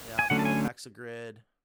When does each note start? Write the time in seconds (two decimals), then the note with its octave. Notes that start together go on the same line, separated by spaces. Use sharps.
0.19 G#5
0.30 D3 F#3 A3 C#4 F#5
0.39 A5
0.45 G#5